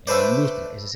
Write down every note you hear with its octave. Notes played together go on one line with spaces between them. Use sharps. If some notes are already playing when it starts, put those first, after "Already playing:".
A3 D4 A4 B4 C5 D5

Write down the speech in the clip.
en la industria, ese es